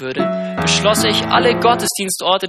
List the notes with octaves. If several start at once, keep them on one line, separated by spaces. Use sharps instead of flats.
F#3 E5
E2
A2
F3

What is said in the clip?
würde, beschloss ich, alle Gottesdienstorte